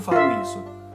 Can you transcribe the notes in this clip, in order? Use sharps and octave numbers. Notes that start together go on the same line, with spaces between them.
F4 E5